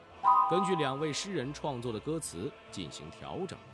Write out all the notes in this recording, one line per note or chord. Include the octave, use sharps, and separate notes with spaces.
G5 B5 C6 D#6